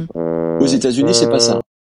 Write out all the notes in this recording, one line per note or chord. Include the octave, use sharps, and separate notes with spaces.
E2
A#2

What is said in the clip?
Mmh Aux États-Unis, c'est pas ça.